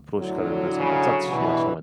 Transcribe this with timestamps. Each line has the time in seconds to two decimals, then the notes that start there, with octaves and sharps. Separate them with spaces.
0.18 A2 D3 F#3
0.78 C#3
1.29 G2 B2 E3 G4